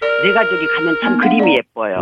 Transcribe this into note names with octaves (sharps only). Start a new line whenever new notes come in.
A#4 D5
A#3 B3 D#4
D4 F5 F#5
D5 A#5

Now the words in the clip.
내 가족이 가면 참 그림이 예뻐요.